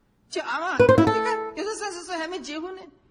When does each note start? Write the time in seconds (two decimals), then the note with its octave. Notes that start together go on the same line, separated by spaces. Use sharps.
0.79 B4
0.89 C5
0.98 E4
1.07 A4